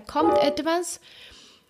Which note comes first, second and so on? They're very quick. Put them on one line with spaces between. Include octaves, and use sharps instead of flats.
A#4 G#4 F#4 D5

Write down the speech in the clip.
kommt etwas,